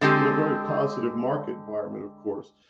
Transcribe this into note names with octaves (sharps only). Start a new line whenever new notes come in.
D3 G#3 C4 G4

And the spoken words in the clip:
in a very positive market environment, of course.